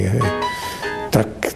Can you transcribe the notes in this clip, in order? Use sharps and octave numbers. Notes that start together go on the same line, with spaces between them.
B3 D#4 G#4 C#6
B5
B5
B3 D#4 G#4 A5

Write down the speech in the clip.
Hej. Tak